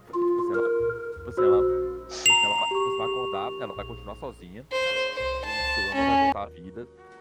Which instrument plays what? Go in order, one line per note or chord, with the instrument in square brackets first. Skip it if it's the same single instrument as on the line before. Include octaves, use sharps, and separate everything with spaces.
[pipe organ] F4
A#4
[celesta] F#4 C5 E6
[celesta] A#5 C7 [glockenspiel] F7
[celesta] G4 C#6
[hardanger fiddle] C5
C5
A5
C#4